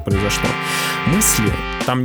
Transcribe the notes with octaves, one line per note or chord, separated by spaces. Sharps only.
D3 F3 C4 G4 A#4
F3 C4 G4